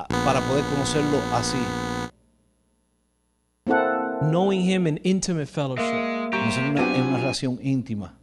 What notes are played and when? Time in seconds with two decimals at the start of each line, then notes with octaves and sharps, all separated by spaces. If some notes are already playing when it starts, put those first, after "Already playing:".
0.10 A#1 B3
3.67 A#3 C4 E4 A4 F#5
5.78 G#3 A#3 E5
6.33 G3 G4 C5 A#5 C#6 G6
6.78 F#3 B3 C4 D4 F4 G4 G#5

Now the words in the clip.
para poder conocerlo así. Knowing him in intimate fellowship, Conocer una, en una relación íntima.